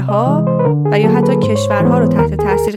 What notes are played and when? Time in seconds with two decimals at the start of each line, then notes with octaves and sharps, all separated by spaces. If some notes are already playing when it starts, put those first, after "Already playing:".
Already playing: C3
0.09 D#5
0.27 E3 G#3
0.47 C5
0.59 B4
0.65 D3 A#4
0.85 G#4
1.04 F#3 A#3 A4
1.23 B4
1.43 G#2 C5
1.56 C#5
1.70 C5
1.81 E3 G#3 B3
2.19 D#2 A#4
2.39 G#4
2.51 A#4